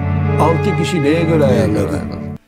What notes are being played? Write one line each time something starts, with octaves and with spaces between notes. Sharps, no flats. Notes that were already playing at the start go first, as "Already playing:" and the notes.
Already playing: F#2 D3 A3
G#4
F#2 D3 A3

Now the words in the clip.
Altı kişi neye göre neye ayarladın? Göre ayarladın?